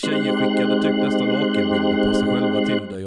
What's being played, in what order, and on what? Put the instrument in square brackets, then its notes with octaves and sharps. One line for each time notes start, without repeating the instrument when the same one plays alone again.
[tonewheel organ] G#3 C4 D#4 G4 C6 F#6